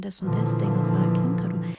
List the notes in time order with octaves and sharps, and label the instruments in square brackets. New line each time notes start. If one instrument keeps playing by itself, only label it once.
[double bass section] A#2 D3 E3 F3